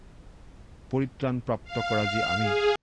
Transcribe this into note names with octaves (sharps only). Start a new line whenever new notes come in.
F5
F5
G#4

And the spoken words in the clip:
পৰিত্ৰাণপ্ৰাপ্ত কৰা যি আমি